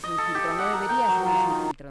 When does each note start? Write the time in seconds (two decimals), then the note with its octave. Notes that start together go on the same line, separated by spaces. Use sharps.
0.04 D#5
0.18 A4
0.35 G4
0.58 F#5
0.73 A#4
0.89 G5
1.08 F#3
1.26 F4
1.50 D#3